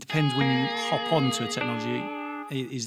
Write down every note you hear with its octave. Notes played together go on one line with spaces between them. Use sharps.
G#4
A#3
D4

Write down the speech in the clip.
depends when you hop onto a technology. Is